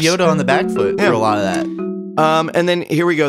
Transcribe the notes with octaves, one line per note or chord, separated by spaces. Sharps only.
F#3 B4
F#4
A3
G4
C4 F4
D#4
F#3
E4
G3 F#4
A#3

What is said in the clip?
Yoda on the back foot Yeah. for a lot of that. Um, and then here we go.